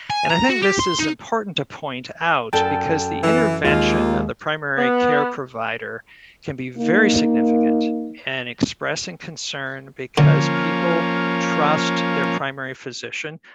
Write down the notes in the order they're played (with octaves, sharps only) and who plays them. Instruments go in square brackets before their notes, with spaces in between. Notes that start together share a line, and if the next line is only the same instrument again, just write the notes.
[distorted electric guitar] G#5
A#5
F#4
G4
C6
D#4
[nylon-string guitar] F#2 A4 D5 [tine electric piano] G5 A5
[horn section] E3
[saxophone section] D#2 [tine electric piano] G#3 [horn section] A#3 F4
[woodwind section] B3
[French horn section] A#3 D#4
[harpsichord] D3 [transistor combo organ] F3 A#3 C#4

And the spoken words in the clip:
And I think this is important to point out because the intervention of the primary care provider can be very significant and expressing concern because people trust their primary physician.